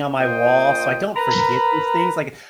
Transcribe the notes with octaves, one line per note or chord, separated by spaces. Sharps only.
A#2 C5 D#5 G5
A#4 B4 A#5 B5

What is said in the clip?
on my wall so I don't forget these things? Like